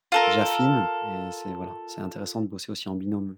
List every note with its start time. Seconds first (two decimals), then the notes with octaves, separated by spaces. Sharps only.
0.12 F4 A4 A#4